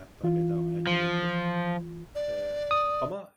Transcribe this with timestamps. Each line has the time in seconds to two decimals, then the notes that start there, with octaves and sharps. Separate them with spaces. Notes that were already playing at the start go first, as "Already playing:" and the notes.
0.23 E3 F4
0.87 F3
2.15 D5
2.71 D#6